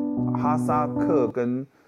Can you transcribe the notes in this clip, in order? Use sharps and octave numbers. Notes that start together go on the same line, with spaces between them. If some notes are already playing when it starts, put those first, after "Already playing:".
Already playing: B3 D4
B2
B2
B3
D4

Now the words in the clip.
哈萨克跟